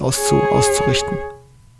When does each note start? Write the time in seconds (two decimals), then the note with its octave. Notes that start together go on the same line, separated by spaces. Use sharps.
0.13 G#4 C#5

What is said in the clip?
auszu, auszurichten.